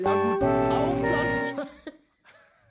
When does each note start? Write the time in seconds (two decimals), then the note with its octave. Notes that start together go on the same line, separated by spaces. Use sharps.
0.06 G2 G4 D5 G5 A5 C#6
0.41 A1 B2 C#4 A4 C#5 E5 G5
1.00 A#4 D5